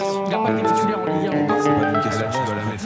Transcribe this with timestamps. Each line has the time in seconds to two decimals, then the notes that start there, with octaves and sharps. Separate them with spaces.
0.01 G3
0.33 A3
0.48 A2
0.65 A4
1.07 D#3
1.32 D3
1.49 G#4
1.66 D3
1.83 G5
1.95 E5
2.35 A#5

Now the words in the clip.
Il n'a pas été titulaire en Ligue 1 Mais- mais encore. C'est pas une question là, mettre.